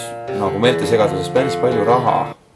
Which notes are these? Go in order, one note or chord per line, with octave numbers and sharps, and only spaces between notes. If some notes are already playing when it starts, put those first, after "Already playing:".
Already playing: A#2
C3
D3
E2 E3
F2 F3
D3
F2 F3
E2 E3
E4
D3 D4
A#2 A#3